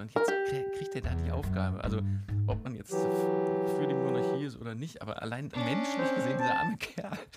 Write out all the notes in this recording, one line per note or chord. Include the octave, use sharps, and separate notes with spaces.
A#4
G4
E2
F#2
G2
G#2
A3
E3 F#3 G4
C#4 D4
C4
A5